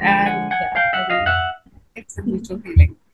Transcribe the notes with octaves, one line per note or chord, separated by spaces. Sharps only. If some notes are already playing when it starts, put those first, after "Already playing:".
Already playing: D3 F3 G#3
G5 A5
F#5 G#5
F#5 G#5
F5 G5
E5 F#5
D#5 F5
E5 F#5